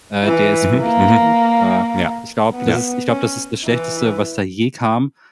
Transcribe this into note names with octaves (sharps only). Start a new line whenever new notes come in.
E3
A#3
B3
C#4
E3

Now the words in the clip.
Äh, der ist mhm, wirklich nicht mhm. gut. Äh, ja. Ich glaube, das, ja. ist, ich glaub, das ist das Schlechteste, was da je kam.